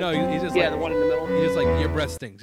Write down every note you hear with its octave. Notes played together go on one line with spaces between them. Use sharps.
F#2 C4
E2 C4
B4
F#2 B4
E2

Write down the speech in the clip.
no, he's just yeah, like, the one in the middle. He's just like your breath stinks.